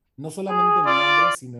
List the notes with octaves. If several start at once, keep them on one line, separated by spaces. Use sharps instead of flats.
G#4
F4 D5